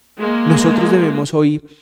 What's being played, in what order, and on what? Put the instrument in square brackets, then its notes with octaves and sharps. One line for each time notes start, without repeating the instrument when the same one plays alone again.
[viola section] G#3 A#3